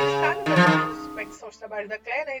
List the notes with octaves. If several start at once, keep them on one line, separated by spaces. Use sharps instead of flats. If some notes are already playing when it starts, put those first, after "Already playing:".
Already playing: C#3
D#3
F3
D#3